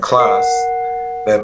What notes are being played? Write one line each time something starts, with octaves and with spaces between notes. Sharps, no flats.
A#4 B4 F#5 C7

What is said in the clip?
class, then